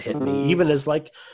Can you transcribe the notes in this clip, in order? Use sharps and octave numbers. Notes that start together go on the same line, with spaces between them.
A2
D3
C3
C#3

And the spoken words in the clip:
hit me, even as like